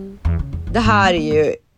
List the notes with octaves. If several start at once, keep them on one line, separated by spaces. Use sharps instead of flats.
E2
C#3
E2
G#1
G#2
A#3
A#3
F#2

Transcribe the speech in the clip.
Det här är ju,